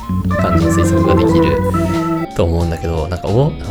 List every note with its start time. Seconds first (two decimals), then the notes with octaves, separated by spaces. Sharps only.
0.09 F#2
0.25 F#2
0.31 D5
0.39 F#2 E5
0.55 E3
0.62 D5
0.70 F#2
0.84 E3 C5
0.99 F#2 G4
1.14 E3 A4
1.29 F#2 B4
1.44 F#2
1.59 F#2
1.74 E3 E5
1.89 E3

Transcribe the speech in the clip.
感じの推測ができると思うんだけどなんかお